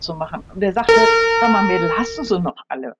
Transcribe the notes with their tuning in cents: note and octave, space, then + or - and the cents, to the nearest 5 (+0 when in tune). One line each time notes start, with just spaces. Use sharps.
A#4 -35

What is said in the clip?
zu machen. Und er sagte, sag mal, Mädel, hast du sie noch alle?